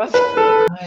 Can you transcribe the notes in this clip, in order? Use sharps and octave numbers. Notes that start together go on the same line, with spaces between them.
B4
A4